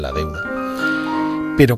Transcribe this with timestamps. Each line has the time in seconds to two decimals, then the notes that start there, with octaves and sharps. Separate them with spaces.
0.11 G3 D6
0.34 F6
0.45 C4
0.57 D#6
0.79 D#3 F6
0.97 D#6
1.06 A#5
1.13 D#3 C6
1.29 C6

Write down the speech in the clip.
la deuda. Pero